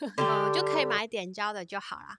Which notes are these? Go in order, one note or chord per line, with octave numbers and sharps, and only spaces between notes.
D3 G3 G4